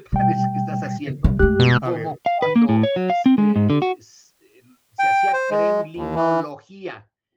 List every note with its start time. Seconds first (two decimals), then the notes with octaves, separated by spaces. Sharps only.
0.12 B2 G3 A3 G5
1.24 C3 G3
1.39 F#2 G#3 A3 G4 F#6
1.60 B2
2.26 F5
2.42 B4
2.56 A#3
2.69 A2
2.83 C#5
2.96 F#3
3.10 F5
3.26 C4
3.38 G#3
3.56 G#2
3.70 D3
3.82 F#4
4.99 G5
5.33 C5
5.50 G#3
5.97 D#2
6.15 E3